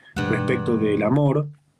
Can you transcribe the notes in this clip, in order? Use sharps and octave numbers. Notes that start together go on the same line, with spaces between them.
G2 B2 E3 G#3 F#5